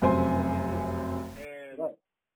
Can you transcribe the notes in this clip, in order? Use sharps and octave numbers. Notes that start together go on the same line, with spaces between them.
F1 F#2 C3 C5 G#5 C6